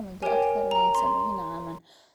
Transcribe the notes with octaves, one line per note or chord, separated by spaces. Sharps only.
G4 A#4 C#5 G5 G#5
A#5
C6